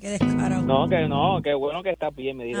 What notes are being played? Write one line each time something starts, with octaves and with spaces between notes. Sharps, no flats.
G#1 D2 B3